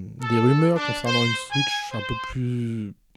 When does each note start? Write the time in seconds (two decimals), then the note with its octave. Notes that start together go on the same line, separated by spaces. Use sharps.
0.22 A4
0.74 D4
1.06 C5
1.52 G#5
1.92 C5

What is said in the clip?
des rumeurs concernant une Switch un peu plus